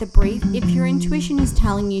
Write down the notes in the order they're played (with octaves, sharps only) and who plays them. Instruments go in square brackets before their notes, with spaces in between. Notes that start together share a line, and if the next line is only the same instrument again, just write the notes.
[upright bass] G#3
G3
F3
D#3
D3
C#3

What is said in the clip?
the brief, if your intuition is telling you